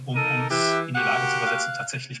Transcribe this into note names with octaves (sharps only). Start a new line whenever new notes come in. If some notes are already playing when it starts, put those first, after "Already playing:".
D#4 A4 A#4 D#7
E3 E4 G4 E5 F#6
A#3 F#4 G4 F#5 F#6
F5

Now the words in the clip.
um uns in die Lage zu versetzen, tatsächlich